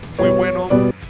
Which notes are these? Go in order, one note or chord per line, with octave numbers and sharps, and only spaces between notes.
B2 G3 B3 C#5
B2 G3 B3 D5